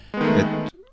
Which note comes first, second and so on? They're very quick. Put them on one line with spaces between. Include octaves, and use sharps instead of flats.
G#3 B3 D#3 A3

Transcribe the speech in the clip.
et